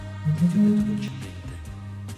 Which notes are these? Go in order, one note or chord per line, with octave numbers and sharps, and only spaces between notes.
D#3
F3
G#3